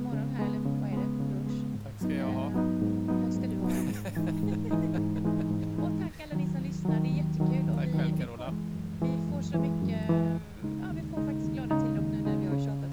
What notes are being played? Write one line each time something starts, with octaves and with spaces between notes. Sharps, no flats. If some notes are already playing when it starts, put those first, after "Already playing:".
Already playing: C#3 G#3 B3
C#3
G#3 B3
C#3
G#3 B3
C#3
G#3 B3
G#2
F#3 B3 D#4
G#2
F#3 B3 D#4
G#2
F#3 B3 D#4
G#2
F#3 B3 D#4
G#2
E3 G#3 D#4
G#2
E3 G#3 D#4
G#2
E3 G#3 D#4
G#2
E3 G#3 D#4
D#2
D#3 F#3
D#2
D#3 F#3
D#2
D#3 F#3
D#2
D#3 F#3
F#2
E3 G#3
F#2
E3 G#3
F#2
E3 G#3
F#2
E3 G#3
D#2
C#3 G#3 D#4
D#2
C#3 G#3 D#4
D#2
C#3 G#3 D#4
D#2
C#3 G#3 D#4
C#3